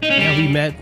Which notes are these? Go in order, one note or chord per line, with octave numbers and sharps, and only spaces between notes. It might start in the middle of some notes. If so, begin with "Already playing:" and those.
D#4
C#4
G3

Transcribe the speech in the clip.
yeah, we met.